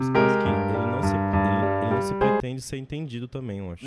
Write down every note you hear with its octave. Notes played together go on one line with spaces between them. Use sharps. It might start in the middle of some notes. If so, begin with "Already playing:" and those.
Already playing: C3
G#3 G4 A#4
G2
G3
G2
G2
G3
G3
G#3 G#4 C5